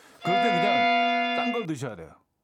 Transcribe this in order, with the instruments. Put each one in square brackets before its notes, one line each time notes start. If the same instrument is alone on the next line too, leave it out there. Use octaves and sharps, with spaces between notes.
[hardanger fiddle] B3 F5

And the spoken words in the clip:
그럴 때 그냥 딴 걸 드셔야 돼요.